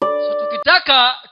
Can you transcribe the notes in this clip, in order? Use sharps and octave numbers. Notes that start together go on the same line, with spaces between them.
D5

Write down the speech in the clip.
So tukitaka